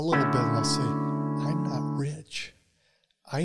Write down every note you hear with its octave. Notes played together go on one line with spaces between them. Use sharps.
D3 A3 C#4 E4 F#4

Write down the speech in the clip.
little bit, and they'll say, "I'm not rich. I